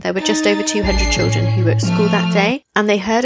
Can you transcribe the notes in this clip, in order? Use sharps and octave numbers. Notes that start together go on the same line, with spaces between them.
D#4 A6
A1 D4 G#4 C7
A2 C#4
F3 A3 F6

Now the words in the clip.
There were just over 200 children who were at school that day, and they heard